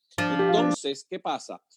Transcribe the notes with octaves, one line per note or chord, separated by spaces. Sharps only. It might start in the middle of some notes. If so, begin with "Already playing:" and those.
F3 D4
G4
F4
D4